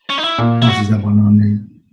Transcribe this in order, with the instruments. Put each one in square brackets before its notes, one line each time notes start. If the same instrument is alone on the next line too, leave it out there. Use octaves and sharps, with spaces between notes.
[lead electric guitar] C#4
D#4
E4
[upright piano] A#2
[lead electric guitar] E4
F#4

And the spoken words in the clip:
فارسی زبانان